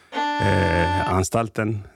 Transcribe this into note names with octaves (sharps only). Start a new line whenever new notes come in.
D4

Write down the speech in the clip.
eh, anstalten.